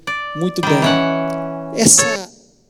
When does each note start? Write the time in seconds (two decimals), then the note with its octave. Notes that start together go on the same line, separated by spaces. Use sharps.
0.07 D5
0.63 D#3 G3
0.82 E3 C#4 F#5
1.98 A4 C#5